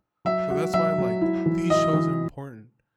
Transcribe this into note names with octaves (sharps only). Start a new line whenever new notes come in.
F#3 E5
F#4
F#3 E5
F#3
E4
E3
E4 D#5
E3